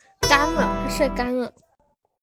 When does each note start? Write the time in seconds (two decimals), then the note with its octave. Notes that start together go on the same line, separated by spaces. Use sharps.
0.23 E1 E4 B4
0.55 F#2 G3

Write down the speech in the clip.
干了，它晒干了，